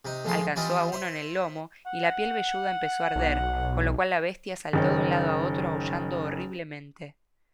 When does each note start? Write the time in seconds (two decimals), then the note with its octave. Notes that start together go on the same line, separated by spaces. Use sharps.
0.05 C3 D#4
0.25 A2 F3 G#3 C6
0.56 E3 G3 C4 D#4 F4 D#5
0.92 C5 E5
1.87 F#5
3.16 B1
4.73 F#1 D#3 C#5